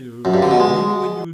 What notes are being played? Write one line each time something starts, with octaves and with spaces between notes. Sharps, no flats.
F#2
G2
D3
B2
G#3